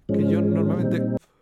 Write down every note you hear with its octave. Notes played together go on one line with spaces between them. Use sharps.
G#2 F3 G#3 C#4
A#2 G3 C4 D#4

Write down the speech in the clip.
Que yo normalmente